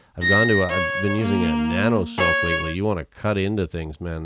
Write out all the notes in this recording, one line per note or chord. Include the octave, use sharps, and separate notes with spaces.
A#6
C#5
A#3
C#5